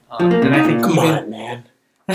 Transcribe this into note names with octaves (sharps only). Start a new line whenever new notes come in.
F3
A#3
C3
D#4
A#2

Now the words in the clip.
Um, and, I think Come even on, man.